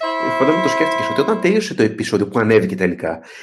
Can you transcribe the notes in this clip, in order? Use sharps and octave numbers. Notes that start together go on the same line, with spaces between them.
E4 C5 E5